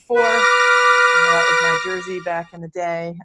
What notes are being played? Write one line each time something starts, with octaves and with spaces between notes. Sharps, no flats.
B4 D6 F6 A#6